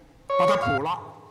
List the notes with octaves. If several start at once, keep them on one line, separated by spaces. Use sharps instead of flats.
C#5
F5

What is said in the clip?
把它普了，